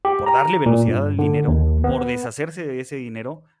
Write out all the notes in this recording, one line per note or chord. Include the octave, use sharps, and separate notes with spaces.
G4
A#5
A#2
G2
D3
D#2
B3